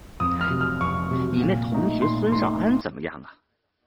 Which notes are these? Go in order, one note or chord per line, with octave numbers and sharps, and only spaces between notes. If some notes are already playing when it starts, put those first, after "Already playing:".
F2 D#6
F6
C3 F#3
F6
F2 C#6
C3 F#3
A#2
A3 D#4
A#2 C6
A3 D#4 C6